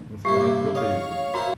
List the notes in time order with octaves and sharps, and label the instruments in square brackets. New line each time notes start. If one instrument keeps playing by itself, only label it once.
[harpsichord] G2 C3 E4 [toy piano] G4
[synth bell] A#3 [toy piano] D6
[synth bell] C#5 F5 C#6 [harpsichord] D#5
[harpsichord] A#3 C4 E4 [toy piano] F#4 A#5